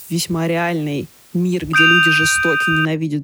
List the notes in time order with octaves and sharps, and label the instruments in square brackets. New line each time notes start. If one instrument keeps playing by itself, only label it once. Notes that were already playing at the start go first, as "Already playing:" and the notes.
[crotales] D#6 G6 D7 D#7 F7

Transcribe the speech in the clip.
весьма реальный мир, где люди жестоки, ненавидят